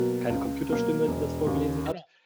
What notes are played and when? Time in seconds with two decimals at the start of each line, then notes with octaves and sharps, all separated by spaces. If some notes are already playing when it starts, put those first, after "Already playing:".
Already playing: B2 F#3 A#3
0.30 C#2
0.69 B2 F#3 A#3
1.08 E1
1.47 D#2 C#3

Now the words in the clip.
keine Computerstimme, die das vorgelesen hat.